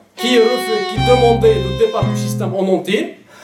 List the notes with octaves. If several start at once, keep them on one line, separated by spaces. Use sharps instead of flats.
F#4
C2 C3 G5
C5
B2 G#3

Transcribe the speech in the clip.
qui, qui demandaient le départ du système en entier